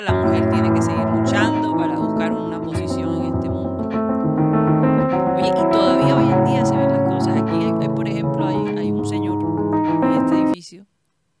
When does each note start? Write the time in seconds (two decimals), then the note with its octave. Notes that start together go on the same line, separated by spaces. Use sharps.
0.09 F#2
0.23 A2
0.37 A2
0.53 A2
0.67 E3
0.83 A2
0.97 A2
1.12 A2
1.26 C4
1.41 D#4
1.56 D#4
1.72 E3
1.85 E3
2.01 A3
2.16 A3
2.31 A3
2.46 D#4
2.60 E3
2.75 F#2
2.90 C4
3.04 E3
3.20 C4
3.34 F#2
3.49 F#2
3.65 C4
3.79 A3
3.94 A3
4.09 C4
4.23 D#3
4.38 D#3
4.53 A3
4.67 D#3
4.83 C4
4.98 C4
5.12 F#3
5.27 F#3
5.42 F#3
5.58 E4
5.71 E4
5.87 C4
6.01 C#3
6.16 A2
6.32 F#3
6.45 F#3
6.61 A2
6.75 C#4
6.90 A2
7.06 F#3
7.20 A2
7.35 A3
7.50 E3
7.65 A3
7.79 C#3
7.95 E3
8.10 E3
8.23 C#3
8.39 D#4
8.54 G#3
8.68 G#3
8.83 G#2
8.99 G#2
9.14 D#4
9.28 D#4
9.42 E3
9.57 G#3
9.73 D#4
9.88 E3
10.02 C4
10.17 C4
10.32 D#4